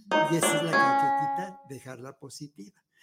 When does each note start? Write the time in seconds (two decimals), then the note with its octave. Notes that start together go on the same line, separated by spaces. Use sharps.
0.11 D#4
0.43 D4
0.73 C#4